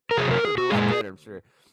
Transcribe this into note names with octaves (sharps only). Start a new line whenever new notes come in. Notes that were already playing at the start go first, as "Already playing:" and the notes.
A#4
C3 F#3 G#4
A#4
G#4
F#4
A#2 G#3 G#4